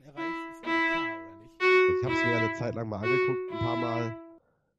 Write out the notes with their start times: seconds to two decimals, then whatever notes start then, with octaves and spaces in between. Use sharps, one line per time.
0.17 E4
0.65 E4
1.61 F#4
2.08 E4
3.04 F#4
3.51 E4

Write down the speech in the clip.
erreichst, ist auch klar, oder nicht? Also ich habe es mir ja eine Zeit lang mal angeguckt, ein paar Mal.